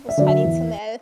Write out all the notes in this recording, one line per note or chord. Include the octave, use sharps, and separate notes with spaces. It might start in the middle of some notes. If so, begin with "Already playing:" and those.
E5
D3 F#3 D5
E5
E2